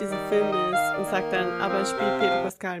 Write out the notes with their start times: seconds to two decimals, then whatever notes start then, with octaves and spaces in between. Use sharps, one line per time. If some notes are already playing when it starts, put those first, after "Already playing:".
Already playing: G3
0.10 D#3 D5
0.31 D#5
0.40 D#3
0.52 D#5
0.72 D#3 F5
0.93 D5
1.04 A#3
1.14 A#4
1.35 F3
1.67 C4
1.97 C3 F5
2.18 F5
2.29 F3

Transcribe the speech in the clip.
dieser Film ist und sag dann, aber es spielt Pedro Pascal